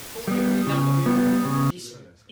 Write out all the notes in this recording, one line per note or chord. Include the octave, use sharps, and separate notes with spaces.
G3 B3
C#3
G3 B3
C#3